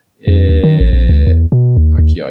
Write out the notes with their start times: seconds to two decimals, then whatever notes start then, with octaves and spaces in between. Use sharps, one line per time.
0.27 F2
0.49 D#2
0.63 D#3
0.80 A1
0.93 A#1
1.09 D2
1.27 E2
1.52 B2
1.77 D#2
1.98 D#2